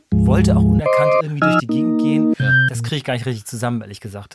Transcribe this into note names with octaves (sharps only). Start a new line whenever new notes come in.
D2 G#2 F3 G#3
C5 D#5 C6 D6
F3 D#4 D#5 G#5 E6 F6
A#3 D#4
C3 G6
A#2